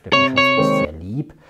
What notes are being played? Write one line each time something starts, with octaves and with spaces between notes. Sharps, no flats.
C3 C#5
C#5
D#3 G#3 C4